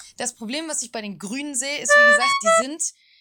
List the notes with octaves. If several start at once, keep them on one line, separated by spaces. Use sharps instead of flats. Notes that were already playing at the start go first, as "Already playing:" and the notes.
D5
C#6
E5